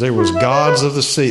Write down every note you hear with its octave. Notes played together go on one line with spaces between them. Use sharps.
F#4
E4
E5
C#5
B4